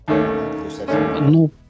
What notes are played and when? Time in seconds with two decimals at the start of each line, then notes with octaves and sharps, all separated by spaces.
0.08 D#2 D#3 A3 C#4
0.88 D#2 D#3 A3 C#4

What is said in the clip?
Угу. То есть совсем ну,